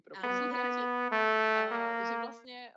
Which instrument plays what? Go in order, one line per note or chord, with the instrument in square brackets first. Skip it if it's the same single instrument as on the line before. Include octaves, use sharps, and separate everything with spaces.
[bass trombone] B3
B3
A3
A#3